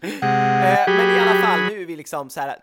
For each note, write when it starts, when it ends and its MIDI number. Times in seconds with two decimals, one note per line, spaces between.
0.22 0.75 48
0.22 0.75 56
0.22 0.84 78
0.87 1.68 54
0.87 1.49 67
0.87 1.68 68
0.87 1.68 83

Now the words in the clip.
Eh, Men i alla fall, nu är vi liksom så här.